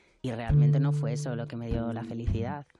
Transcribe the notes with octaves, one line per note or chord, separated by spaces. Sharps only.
D3
A2 A#3
G2 F#3